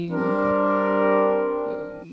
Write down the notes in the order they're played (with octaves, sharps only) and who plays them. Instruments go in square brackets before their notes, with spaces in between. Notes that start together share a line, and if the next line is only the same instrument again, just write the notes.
[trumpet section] G3 C4 D4 A#4